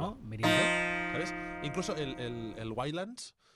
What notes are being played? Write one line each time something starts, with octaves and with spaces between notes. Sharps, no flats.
F3 D#4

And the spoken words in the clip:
Bueno, Mirindo. ¿Sabes? Incluso el, el, el Wildlands,